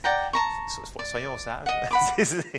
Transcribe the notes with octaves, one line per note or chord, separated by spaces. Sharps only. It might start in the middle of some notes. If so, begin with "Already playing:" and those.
D5 F#5 G5 A#5
A5 A#5 C#6
D5
D#5 F#5
F#5 B5 D6